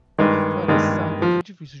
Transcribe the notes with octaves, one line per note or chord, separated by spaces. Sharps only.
G2 D#3 G#3
G2 D#3 G#3
F3